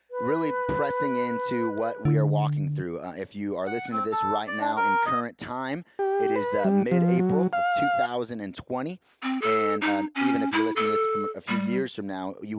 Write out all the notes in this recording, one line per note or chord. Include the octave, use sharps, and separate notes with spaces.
B4
D3
F#5
C4
A4
D5
D4
A#4
D#5
G4
B4
G3
F3
F#3
F5
C4
A4
D#4
C#4
E4
A4
G3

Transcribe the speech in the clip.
Really pressing into what we are walking through. Uh, if you are listening to this right now in current time, it is uh, mid April of 2020. And uh, even if you're listening to this from a few years from now, you